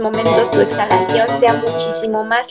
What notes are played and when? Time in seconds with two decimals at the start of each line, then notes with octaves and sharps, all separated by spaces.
0.14 E3
0.25 E3
0.33 F#3
0.52 D3
0.71 D3
0.91 F#3
1.09 D3
1.28 C#3
1.48 D3
1.67 E3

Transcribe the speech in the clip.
momentos tu exhalación sea muchísimo más